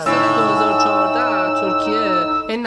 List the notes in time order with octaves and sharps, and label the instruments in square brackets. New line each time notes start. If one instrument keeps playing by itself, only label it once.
[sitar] A2 [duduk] D#4 [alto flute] G#5 [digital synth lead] E6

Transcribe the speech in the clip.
از سال تو 2014 ترکیه این